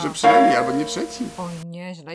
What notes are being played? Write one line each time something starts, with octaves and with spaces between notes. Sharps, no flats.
A3 E4 A#4 C#5 F5